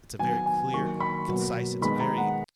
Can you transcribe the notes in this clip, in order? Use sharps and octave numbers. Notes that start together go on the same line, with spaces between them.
D#3 F#3 B3 G#5
G#5
D#3 F#3 A#3 C#6
B5
B2 F#3 A#3
D#3 G#3 B3 B5
A#5
F#5